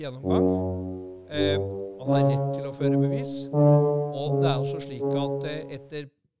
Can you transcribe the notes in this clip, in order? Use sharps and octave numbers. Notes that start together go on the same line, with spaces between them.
F#2
G2
C#3
C#3
D3
C#3
C#3